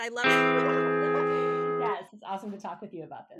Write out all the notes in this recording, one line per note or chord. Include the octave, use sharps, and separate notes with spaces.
E3 C4 G#4